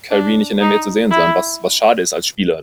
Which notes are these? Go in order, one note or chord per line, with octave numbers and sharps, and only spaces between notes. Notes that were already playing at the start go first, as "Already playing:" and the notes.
D4
D#4
E4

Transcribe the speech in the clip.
Kyrie nicht in der Nähe zu sehen sein, was, was schade ist als Spieler.